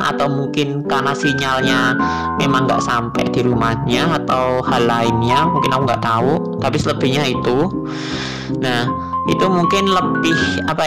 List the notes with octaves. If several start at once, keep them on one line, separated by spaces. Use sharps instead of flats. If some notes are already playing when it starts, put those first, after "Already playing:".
Already playing: G#6
G3 B3
D3
G3 B3
E2 G6
C#3 F3 A3 C#4 G6
F#6
F6
F#6
E2 C6
C6
C#3 F3 A3 C#4
C6
D6
C#2 C#6
B2 F#3 B3 D4
C#2
B2 F#3 B3 D4
E2 D6
C3 F3 A#3 D6
E2 A#5
B5
C3 F3 A#3
C6
A2
F3 G#3 B3
A2
F3 G#3 B3
C2 C6
C3 D#3
C2
C3 D#3
F2 C6
C6
C3 E3 A3 C4
C6
F2 C#6
C#6
C3 E3 A3 C4
F#6
G#6
F#2 G6